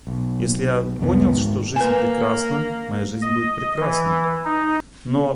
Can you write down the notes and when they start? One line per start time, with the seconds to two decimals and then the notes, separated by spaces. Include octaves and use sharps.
0.07 B1
0.99 C2 F2 E3 B3
1.33 G#2 D#3
1.76 A#3 B4 G#5
3.22 D#5
3.81 E3
4.45 D#4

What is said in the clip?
Если я понял, что жизнь прекрасна, моя жизнь будет прекрасна. Но,